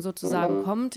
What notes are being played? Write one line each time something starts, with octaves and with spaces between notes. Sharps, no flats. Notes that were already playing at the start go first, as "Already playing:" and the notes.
F#2
B2
G#2
F3
G2